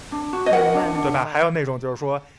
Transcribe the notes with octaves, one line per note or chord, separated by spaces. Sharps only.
D4
F#4
D#5
A#4 F#5
D4
D4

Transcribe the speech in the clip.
明白明白，对吧？还有那种就是说，